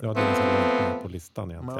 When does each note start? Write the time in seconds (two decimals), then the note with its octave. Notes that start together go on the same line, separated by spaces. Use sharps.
0.16 F3 A3 B3 C4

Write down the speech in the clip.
Ja, det är ganska långt ner på listan egentligen.